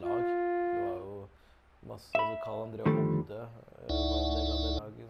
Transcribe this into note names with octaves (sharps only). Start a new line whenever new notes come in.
F4
E5 B5
D3 D#3 F3 G3 A3 A4
C#2 D#4 E4 D5 E5 F#5